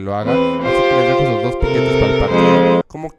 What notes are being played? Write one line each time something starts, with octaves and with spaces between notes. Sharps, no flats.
E2 C4 B4
F4 G4 C5
C3 A4 A#4
F2 G#3 C5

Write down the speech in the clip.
lo haga. Así que les dejo esos dos piquetes para el partido. Como